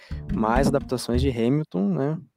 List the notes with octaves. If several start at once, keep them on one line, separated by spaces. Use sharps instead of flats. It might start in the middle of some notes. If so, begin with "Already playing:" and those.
D2
G#3 A#3
A#3 B3
A#3
D#2 C3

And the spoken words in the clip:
mais adaptações de Hamilton, né?